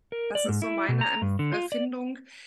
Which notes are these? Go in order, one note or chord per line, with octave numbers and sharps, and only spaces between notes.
A#4
D5
G#2
E4
B2
A#5
G2
D3
F4
D5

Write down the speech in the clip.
Das ist so meine Empfindung.